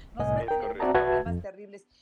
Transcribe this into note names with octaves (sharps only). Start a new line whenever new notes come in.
C2 A2 D#5 G#5
A#4 G5
C4 F#4 D5 E5 A5 A#5
C2 F#4 B4 E5 A5 G#6
F2